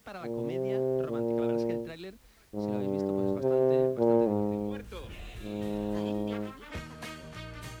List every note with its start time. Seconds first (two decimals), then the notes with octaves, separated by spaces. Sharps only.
0.22 A#2
0.51 C3
1.09 A#2
2.53 G#2
2.82 G2
3.39 C3
3.97 A#2
4.27 G#2
5.42 G#2